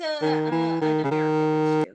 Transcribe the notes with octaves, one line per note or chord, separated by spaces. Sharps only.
D#3
E3
D#3
C#3
D#3